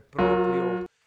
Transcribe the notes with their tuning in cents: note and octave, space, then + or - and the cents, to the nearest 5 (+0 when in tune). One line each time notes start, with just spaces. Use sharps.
F#3 -10 F4 +35 A#4 +0